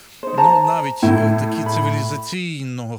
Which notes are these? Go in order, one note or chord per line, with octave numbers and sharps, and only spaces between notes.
D#4 C5
C5 A5 A#5
A2 E4
B5